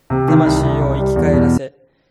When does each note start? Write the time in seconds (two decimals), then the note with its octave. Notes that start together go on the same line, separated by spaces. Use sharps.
0.10 C3
0.28 D#3
0.45 C2
0.63 C2
0.81 C2
0.99 G3
1.16 E2
1.33 B2